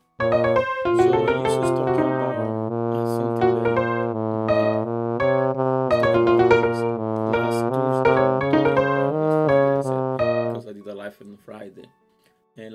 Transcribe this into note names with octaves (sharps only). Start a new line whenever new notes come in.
A#2 C#5
D#5
C#5
C5
F4
A#2
F#4
A4
C3 A#4
A4
F4
F#4
D#4
A2
A#2
F#4
A#4
C5
A2
D#5
A#2
C3 C#5
C3
A#2 D#5
C#5
F4
F4
F#4
A#4
A#4
A2
A#2 A#4
C3
C3 A#4
C#5
C#3 C#5
D#4
A#4
C5
D#3
C#3 C#5
C3
A#2 D#5